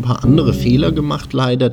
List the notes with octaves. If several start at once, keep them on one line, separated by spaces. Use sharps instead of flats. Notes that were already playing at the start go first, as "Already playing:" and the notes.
C2 C#3 F#3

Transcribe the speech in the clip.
paar andere Fehler gemacht, leider,